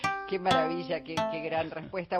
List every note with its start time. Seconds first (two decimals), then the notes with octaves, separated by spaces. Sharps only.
0.04 G4
0.51 C4
1.17 A3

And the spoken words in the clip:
qué maravilla, qué, qué gran respuesta.